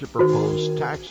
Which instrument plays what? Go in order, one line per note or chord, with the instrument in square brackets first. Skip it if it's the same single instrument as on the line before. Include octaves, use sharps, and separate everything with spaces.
[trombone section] D#3 [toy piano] F#4 C5